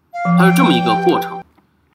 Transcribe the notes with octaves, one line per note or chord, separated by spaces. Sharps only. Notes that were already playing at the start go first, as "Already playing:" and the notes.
F5
F3
G5
B4
G4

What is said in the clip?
它是这么一个过程。